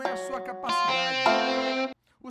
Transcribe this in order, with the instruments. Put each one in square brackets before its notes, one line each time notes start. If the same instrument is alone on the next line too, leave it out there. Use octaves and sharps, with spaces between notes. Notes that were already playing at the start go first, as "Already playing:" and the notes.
[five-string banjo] F#3
[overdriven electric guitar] F4
C4
[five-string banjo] A3 B3 F4